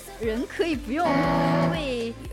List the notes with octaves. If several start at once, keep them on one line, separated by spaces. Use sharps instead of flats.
E2 C#4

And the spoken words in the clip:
人可以不用为